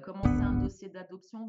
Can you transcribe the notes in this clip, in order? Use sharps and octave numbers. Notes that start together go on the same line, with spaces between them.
D1 G#1 D3 B3